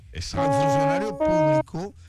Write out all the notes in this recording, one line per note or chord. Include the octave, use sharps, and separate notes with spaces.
C#4
D#4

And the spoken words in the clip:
Exacto. los funcionarios públicos